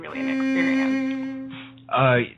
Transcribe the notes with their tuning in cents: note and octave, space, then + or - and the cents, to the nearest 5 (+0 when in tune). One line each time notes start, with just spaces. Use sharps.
C4 +30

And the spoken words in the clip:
really an experience. Uh,